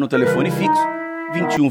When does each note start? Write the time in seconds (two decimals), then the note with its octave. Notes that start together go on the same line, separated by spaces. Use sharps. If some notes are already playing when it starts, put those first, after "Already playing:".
0.14 A#4
0.20 D#2 C#3 E3 G3 B4
0.34 F4
0.48 E4
0.62 D#4
0.77 E4
1.35 D#3 G#3 B3 D#4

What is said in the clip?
no telefone fixo 21